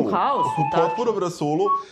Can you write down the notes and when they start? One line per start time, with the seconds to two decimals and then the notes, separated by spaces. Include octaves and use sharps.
0.35 B5
0.46 A5
0.56 G#5
0.65 A5
1.66 C#6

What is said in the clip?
u haosu, U potpunom rasulu,